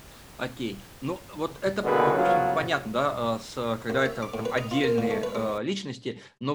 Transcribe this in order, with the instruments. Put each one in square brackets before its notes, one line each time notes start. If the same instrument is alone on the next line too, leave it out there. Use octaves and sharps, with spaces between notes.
[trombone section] A1 B2 D3 A#3 G#4 B4
C2 C#3 F#3 B3 F4 F#4
[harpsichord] F#2
E5
D6
A2
B4
D#4
F4
A#4
A#2
A3
B4
G#3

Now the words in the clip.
Окей. Ну, вот это, допустим, понятно, да, э, с, когда это там отдельные э, личности, но